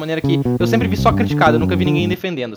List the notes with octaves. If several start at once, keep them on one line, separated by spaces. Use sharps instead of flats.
C#3
B2
A#2
F#2
C2
G2
D3
A#2
F#2
D3
G#2